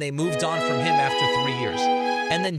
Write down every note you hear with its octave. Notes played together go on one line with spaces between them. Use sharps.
B3 E4 G#4 D#5
E5
G#5
B5
G5
G#5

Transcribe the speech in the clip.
they moved on from him after three years. And then